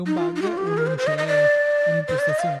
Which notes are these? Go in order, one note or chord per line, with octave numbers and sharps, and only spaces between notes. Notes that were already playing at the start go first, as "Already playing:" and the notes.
D#4
F4
D#4
G4
F4
G4
G#4
A#4
C5
C5
D#5
D#5
D5
C5
D5
D#5
F5